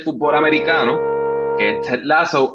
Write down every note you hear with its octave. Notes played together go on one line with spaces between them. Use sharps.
C#2 A#4